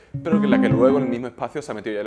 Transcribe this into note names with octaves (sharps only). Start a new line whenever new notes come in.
C#3
G#3
C4
C#3
C4